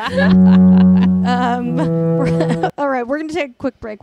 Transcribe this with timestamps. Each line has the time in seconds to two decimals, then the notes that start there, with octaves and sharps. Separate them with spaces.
0.10 F#2
1.65 E3